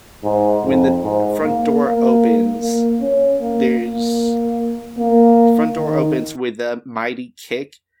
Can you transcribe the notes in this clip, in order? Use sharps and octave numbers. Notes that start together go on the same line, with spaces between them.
G#2
F2
G#2
A#3
A#3
A#3
C#4
A#3
A#3
A#3
D#3